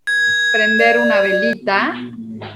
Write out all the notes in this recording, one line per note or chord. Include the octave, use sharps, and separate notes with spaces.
G#6
D5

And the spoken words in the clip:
prender una velita